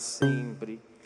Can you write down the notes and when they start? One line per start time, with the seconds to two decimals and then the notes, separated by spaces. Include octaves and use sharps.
0.22 C#3 G6